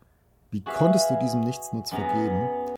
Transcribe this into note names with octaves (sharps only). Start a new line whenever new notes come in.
F#4 G#4 B4 E5 F5
F#2 B3 G#4 A#5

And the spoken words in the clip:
Wie konntest du diesem Nichtsnutz vergeben?